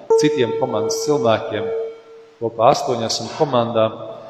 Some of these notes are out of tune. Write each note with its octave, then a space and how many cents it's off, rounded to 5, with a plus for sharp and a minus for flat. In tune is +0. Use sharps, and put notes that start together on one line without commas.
A4 +45